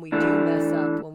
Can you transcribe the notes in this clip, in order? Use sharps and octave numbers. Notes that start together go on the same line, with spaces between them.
E3 A3 D4